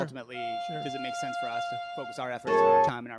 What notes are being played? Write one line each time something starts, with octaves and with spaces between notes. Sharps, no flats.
F5
F#2 G#4 A4 C#5 A5